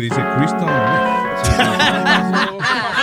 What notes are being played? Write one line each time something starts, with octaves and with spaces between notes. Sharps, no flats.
F#3 A3 C#4 G#4
F#3 A3 C#4 C5
C5
B4
F#3 A3 C#4 C#5
F#3 A3 C#4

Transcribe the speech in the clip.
Dice Crystal Meth. ¿Qué pasó? ¿Qué pasó?